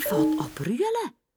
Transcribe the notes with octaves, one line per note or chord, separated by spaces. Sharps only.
D5
A4
D#4